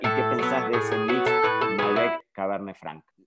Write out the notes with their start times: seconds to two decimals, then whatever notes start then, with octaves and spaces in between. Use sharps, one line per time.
0.04 A2 A4
0.39 F#3 B3
0.73 A2 G#4
0.91 G#4
1.08 F#3 B3 F#4
1.26 A4
1.44 A2 B4
1.61 A4
1.78 F#3 B3 G#4
1.96 E4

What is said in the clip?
¿Y qué pensás de ese mix Malbec-Cabernet Franc?